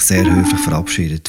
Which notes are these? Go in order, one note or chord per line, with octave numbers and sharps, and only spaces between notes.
E4
D#4
C#4
C4
D4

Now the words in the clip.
sehr höflich verabschiedet